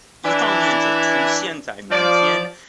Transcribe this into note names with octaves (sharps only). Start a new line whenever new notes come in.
E3 D4 E4
F3 D5